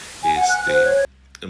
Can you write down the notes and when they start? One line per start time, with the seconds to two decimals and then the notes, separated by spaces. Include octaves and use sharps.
0.23 G#5
0.36 F#5
0.49 F#6
0.68 C5
0.84 C#5